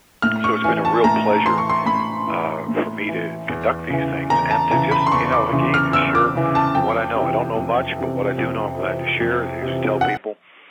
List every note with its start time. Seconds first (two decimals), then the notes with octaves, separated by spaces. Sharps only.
0.22 A2 F6
0.44 C#6
0.64 E3 G#5
0.85 A5
1.04 A2 A#5
1.46 E3 C6
1.58 C#6
1.70 C6
1.86 A2 B5
2.27 E3
2.68 A2
3.08 E3
3.49 E2
3.90 C#3 E3
4.30 E2 A#5
4.51 A5
4.71 C#3 E3 A#5
4.91 B5
5.07 C6
5.12 E2 C#6
5.32 D6
5.53 C#3 E3
5.74 F6
5.93 E2 E6
6.15 D6
6.35 C#3 E3
6.55 A5
6.75 F2 G5
7.16 C3 E3
7.57 F2
7.98 C3 E3
8.38 F2
8.79 C3 E3
9.21 F2
9.62 C3 E3
10.01 F#5